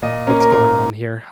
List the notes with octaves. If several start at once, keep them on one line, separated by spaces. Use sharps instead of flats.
A#2 D#5
A#3 C#4 A#4
A#4
A#2 A#4